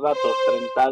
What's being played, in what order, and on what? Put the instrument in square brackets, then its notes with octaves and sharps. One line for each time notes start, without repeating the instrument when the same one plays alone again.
[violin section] C5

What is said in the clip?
datos 30